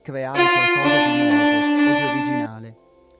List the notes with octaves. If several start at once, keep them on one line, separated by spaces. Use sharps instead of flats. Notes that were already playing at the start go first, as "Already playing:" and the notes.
F4
D4
D4
D4